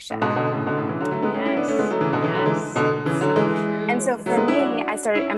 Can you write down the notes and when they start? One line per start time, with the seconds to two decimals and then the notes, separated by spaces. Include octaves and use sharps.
0.10 A2
0.22 G#2 B2
0.36 B2 D3
0.51 A2 C#3
0.66 B2 D3
0.78 A2 C#3
0.89 C#3 E3
1.01 D3 F#3
1.11 F#3 A3
1.22 G#3 B3
1.34 A3 C#4
1.45 C#4 E4
1.57 B3 D4
1.68 A3 C#4
1.79 G#3 B3
1.90 F#3 A3
2.01 C#3 E3
2.12 B2 D3
2.24 C#3 E3
2.35 D3 F#3
2.46 E3 G#3
2.76 B2 D3
3.06 C#3 E3
3.21 D3 F#3
3.36 E3 G#3
4.26 F#3 A3
4.37 G#3 B3
4.48 C#4 E4
4.59 D4 F#4
5.15 C#4 E4